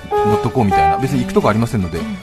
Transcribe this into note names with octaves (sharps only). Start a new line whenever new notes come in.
G#4
G4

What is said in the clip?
乗っとこうみたいな、別に行くとこありませんので、